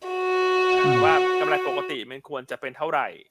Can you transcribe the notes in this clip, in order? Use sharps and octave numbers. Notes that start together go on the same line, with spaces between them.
F#4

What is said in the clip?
ว่ากำไรปกติมันควรจะเป็นเท่าไหร่